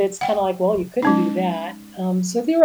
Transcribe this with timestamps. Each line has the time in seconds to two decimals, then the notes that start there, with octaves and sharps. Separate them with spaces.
0.21 F#5 G5
1.02 G#3 C#4 D#4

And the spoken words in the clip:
it's kind of like, well, you couldn't do that. Um, so there are